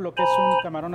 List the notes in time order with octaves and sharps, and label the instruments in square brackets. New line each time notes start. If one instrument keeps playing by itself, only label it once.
[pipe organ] C5 G#5 A#5 B5